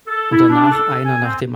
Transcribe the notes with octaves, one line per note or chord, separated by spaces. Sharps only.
A4
E4
D4
A4
G#5
C4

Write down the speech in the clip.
und danach einer nach dem